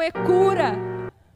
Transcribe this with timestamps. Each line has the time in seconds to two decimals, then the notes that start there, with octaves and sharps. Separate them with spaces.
0.15 A#1 A#2 F#3 G4 A#4
0.41 F#4 A4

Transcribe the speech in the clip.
é cura.